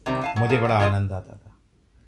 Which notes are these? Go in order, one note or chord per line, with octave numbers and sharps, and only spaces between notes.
C3 D#3 G3 C4
E3 F5 A5
F#3
A#3 F4 G#4 A4
F#3 F#5
B2 G#3 F4 G#4 C#5 D#5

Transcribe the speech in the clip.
मुझे बड़ा आनंद आता था।